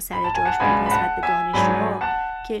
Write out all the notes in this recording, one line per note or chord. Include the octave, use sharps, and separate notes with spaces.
B5
A5
G#5
F#5 A5
C#2 B2 G#3 D4 G#5 B5
B5
F#5 A5
E5 G#5
G#2 F#3 B3 D4 G#5 B5
F#5 A5